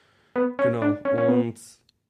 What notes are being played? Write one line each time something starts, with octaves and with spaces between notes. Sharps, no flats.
B3
C#4
D4
C#4
C#4
B3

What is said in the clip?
Genau. Und